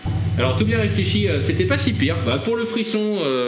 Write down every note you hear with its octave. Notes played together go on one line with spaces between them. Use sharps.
F#2 A2 D#3 E3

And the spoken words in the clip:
Alors tout bien réfléchi, euh, c'était pas si pire. Bah, pour le frisson,